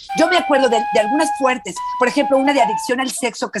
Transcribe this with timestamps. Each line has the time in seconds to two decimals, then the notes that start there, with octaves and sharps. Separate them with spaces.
0.09 G5
0.24 F#5
0.39 G5
0.54 G#5
0.70 G#5
1.76 B5
2.21 G#5
2.33 G5
2.44 G#5
2.55 A#5
2.62 G#5
2.67 A5